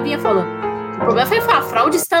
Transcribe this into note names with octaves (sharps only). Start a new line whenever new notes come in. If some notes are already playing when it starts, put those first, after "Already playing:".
Already playing: A2 F3 A3 A#4
A4
G#4
G2 D#3 F#3 C5
A#4
A4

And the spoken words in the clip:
vinha falando. O problema foi falar, a fraude está